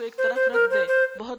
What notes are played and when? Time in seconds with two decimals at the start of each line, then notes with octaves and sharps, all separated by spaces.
0.18 C5
0.35 C5
0.53 A#4
0.71 C5
0.88 C5